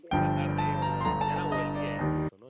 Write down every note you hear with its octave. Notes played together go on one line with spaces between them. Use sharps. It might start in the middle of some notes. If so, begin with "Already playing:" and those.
G1 G2 F3 G5
A5
A#5
C6
G1 G2 D3 A#5
A5
A5
D#5
D5
D#2 D#3 G3